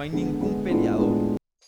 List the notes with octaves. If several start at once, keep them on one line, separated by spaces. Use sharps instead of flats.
D3 G#3 B3
D3 G#3 B3
A2 G#3 B3 D4 F4
A2 G#3 B3 D4 F4